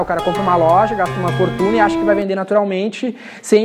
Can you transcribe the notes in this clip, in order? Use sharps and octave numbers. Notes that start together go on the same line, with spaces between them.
G#4
C3
G#5
C3
A#3
E4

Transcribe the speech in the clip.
o cara compra uma loja, gasta uma fortuna e acha que vai vender naturalmente sem